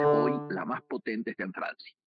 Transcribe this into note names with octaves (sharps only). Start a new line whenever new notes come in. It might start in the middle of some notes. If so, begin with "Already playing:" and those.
Already playing: D3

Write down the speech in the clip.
hoy la más potente está en Francia.